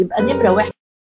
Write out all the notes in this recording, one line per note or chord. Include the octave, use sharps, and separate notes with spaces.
F#2 C#3 G3 B4
A#4
A#4
B4